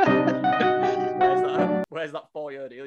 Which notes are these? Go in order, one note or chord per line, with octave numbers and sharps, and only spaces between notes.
C3 G3 D4 D#4 D#5
F#5
D#5
F#4 F#5
G4 G5
F#4 F#5
F#3 A3 D4 D5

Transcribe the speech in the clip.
where's that? Where's that four year deal?